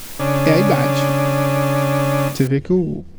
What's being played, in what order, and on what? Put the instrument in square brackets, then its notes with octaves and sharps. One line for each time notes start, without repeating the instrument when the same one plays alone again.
[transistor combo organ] C#3 D4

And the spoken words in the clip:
é a idade. Você vê que o,